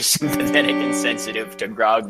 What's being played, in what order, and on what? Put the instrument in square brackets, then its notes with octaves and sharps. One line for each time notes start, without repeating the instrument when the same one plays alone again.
[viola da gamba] F#3 G4 [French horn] D4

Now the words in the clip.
sympathetic and sensitive to Grog